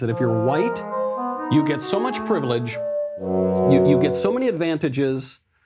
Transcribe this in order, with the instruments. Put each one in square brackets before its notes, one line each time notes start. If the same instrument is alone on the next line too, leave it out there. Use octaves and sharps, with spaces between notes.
[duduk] F3
A#4
G#3
C5
B3
D#4
F#4
G#4
A3
[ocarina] D5
[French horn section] F#2 [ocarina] B4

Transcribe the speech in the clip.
That if you're white, you get so much privilege, you, you get so many advantages.